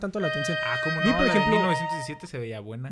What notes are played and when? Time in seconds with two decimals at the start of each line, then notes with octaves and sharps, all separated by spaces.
0.21 D#5 G6
1.29 A#5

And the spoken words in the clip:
tanto la atención. Ah, como Vi, no, por la ejemplo, de 1917 se veía buena.